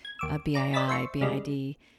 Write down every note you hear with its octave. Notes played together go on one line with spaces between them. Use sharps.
G#6
D#2 D6 E6
D5 A#5 D7
D5 D#5 B5 E6 A6 B6
C5 E5 C6 C#6
C#3 G3 G#3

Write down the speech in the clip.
uh, a BII, BID,